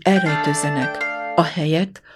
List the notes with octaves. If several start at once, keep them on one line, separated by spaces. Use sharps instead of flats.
G5
A3 D4 A4 F5
D5
A5
G5
F5